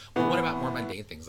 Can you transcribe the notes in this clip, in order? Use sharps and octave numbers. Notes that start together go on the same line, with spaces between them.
A2 E3 B3